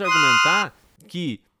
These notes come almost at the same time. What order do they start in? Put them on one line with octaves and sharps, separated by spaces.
D#6 C6 F#6 F6